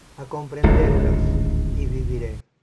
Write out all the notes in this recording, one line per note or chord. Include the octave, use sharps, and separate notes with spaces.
D1 G#1 C#2